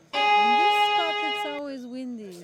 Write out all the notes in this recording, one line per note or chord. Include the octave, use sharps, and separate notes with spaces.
G#4